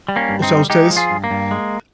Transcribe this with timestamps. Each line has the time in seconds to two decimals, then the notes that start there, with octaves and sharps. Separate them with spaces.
0.08 G3
0.16 A#3 C#4
0.29 G2
0.42 C4 D#4
0.50 G3
0.70 G#3 D#4 G4
0.90 F3
0.97 F4 G#4
1.10 G2
1.24 A#3
1.31 G2
1.51 G#3